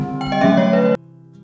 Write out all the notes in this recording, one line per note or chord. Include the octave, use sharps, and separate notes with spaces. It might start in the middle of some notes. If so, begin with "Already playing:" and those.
Already playing: D3 G3 C4
G5
D#5
D3 F#3 A3 C#4 E5
C#5
B4